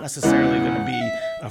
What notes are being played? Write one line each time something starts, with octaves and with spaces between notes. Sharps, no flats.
E2 C#3 E3 G#3 F#5
F#5
E5
E5